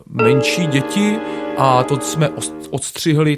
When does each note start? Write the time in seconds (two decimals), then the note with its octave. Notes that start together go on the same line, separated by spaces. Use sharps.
0.19 D#2 D4 G#4 A4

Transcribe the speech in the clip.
menší děti a to jsme odstřihli,